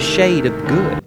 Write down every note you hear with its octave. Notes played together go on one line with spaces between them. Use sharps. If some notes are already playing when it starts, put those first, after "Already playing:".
Already playing: E2 C3 D#3 A3 A4
D#2 D3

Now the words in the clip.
shade of good